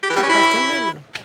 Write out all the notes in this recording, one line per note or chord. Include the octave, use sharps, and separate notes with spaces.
G4
E3
G3
C#4
E4